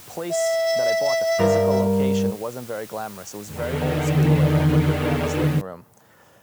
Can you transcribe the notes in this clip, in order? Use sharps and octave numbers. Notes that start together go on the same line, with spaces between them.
E5
G2 A#4
E2 D3 D#3